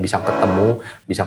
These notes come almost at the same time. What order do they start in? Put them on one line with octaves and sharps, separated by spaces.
E3 D3 C#4 A3 F#3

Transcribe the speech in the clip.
bisa ketemu, bisa